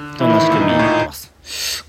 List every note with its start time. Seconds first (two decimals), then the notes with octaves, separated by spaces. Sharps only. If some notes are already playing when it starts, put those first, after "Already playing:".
Already playing: D3
0.20 E3 E4
0.30 D#3
0.40 A2
0.50 A#2
0.60 D#4
0.69 A#2
0.79 A2
0.89 A#2